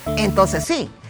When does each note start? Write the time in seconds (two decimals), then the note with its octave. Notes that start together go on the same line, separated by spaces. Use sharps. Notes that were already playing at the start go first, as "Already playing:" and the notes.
0.06 D2 D3 A3 E5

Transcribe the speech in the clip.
entonces sí.